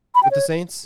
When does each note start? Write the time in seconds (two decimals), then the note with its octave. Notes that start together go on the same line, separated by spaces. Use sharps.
0.15 B5
0.23 G5
0.31 C#5